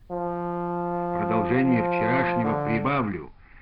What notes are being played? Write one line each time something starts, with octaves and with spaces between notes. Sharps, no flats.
F3
F3
D3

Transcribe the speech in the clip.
В продолжение вчерашнего прибавлю,